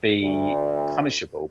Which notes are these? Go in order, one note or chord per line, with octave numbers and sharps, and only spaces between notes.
D2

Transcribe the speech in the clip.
be punishable.